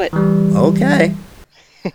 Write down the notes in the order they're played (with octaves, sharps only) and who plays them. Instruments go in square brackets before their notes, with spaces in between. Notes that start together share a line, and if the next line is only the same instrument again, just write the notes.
[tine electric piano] E3 G3